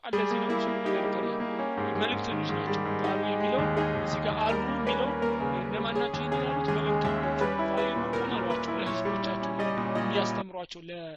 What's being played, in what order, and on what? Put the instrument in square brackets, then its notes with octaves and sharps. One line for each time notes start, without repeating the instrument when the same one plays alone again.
[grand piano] G3 [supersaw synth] G#4
[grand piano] A#3
[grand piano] A#3 [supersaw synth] E4
[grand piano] A#3
[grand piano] D#4 [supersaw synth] G4
[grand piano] G3
A#3
A#3
C#4
G#2
G#2
G#2
D#3
G#2
G3
G#2
[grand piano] D#4 [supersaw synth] G4
[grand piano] G#3
G#3
D#2
[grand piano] D#4 [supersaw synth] G#4
[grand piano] D#2
D#2
D#2
[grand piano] G3 [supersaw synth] A#4
[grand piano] A#3
[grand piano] C#4 [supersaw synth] B4
[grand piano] A#3
[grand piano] A#3 [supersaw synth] A#4
[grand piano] C#3
C#3
G3
[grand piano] C#4 [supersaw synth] G#4
[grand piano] D#2
[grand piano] C#3 [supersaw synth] G#4
[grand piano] C#4
[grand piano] D#2 [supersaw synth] G#4
[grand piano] G#3
[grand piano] D#2 [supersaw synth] E5
[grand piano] C#4
[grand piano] G3 [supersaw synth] B4
[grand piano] E4
[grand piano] G3 [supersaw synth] B4
[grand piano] A#2
[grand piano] A#2 [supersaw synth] A#4
[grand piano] A#2
[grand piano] A#2 [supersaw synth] B4
[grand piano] E4
[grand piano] A#2 [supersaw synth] C#5
[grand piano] G3
E4
C#4
[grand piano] G3 [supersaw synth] D#5
[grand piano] A#2
[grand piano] A#2 [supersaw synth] D#5
[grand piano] G3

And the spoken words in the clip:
አለዚነ ኡርሲሉ ኢለል ቀሪያ። መልእክተኞች ናቸው። ቃሉ የሚለው እዚህ ጋር አሉ የሚለው እነማን ናቸው ይህንን ያሉት? መልእክተኞቹ። ጣኢሩኩም አሏቸው ለህዝቦቻቸው ማለት ነው። የሚያስተምሯቸው